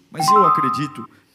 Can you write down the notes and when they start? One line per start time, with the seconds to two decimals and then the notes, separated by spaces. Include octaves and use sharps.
0.20 G5
0.28 C6
0.36 E6
0.44 D#6